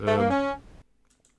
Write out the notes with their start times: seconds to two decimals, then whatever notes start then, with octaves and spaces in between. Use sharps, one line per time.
0.06 A3
0.18 A#3
0.29 C#4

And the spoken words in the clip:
Ähm,